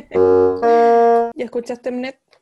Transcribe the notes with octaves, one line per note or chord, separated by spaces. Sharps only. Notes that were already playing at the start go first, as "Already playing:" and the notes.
F#2
A#3